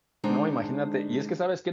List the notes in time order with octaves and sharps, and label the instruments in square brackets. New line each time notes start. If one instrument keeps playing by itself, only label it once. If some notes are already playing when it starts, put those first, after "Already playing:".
[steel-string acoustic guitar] D3 G#3 D4 D#4 C5 A#5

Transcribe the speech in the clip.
no, imagínate. Y es que, ¿sabes qué?